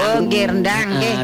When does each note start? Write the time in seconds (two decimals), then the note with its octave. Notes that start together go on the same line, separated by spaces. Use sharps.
0.14 D3
0.19 F3
0.25 A#2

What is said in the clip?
Oh, nggih rendang nggih.